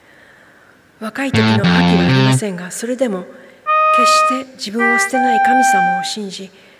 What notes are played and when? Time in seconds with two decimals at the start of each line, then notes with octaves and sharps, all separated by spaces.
1.34 A2
1.64 F2
2.08 C3
3.68 D#5
4.80 G4
5.15 G5